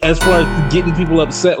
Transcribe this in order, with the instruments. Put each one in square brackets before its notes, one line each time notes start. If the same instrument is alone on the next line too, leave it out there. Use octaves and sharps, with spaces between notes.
[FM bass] D#1 [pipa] E3
[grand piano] G1 A#2 G3 [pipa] D#4 E4 B5 [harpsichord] F#5